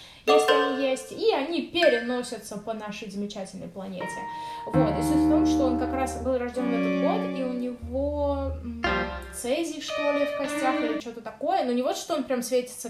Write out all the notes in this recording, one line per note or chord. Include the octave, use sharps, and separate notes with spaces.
A4 D#5 F#5 D6 F7
A4 A#4 C5 C6 G6 A6
G6 A6
A#4
D#2
F#3 C#4 D5
D#2
C2 F3 G3 F4
D5 D#5
D4 D#4 D5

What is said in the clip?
если они есть, и они переносятся по нашей замечательной планете. Вот, и суть в том, что он как раз был рожден в этот год, и у него цезий, что ли, в костях или что-то такое, но не вот что он прям светится